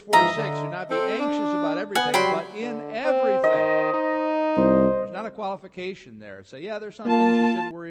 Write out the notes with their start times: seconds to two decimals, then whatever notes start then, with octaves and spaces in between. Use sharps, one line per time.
0.13 G#2 E3 F3 D#5 E5 A#5
0.36 D3
0.90 C4 A4
1.20 D4
1.95 B3 F#5 G#5
2.14 F#3 G3 G5 B5 C6
2.62 D3
3.05 C4 C5
3.44 D#3 D#5
3.94 D#4
4.57 C2 C5
7.05 A#3 F4 A5